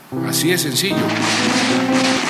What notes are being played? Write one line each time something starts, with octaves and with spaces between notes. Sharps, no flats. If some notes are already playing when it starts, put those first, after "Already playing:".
C3 E3
A2 E3 D#4
B3
C4
B2 F#3 C4
C4